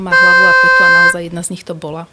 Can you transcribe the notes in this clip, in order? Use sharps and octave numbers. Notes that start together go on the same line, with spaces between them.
C5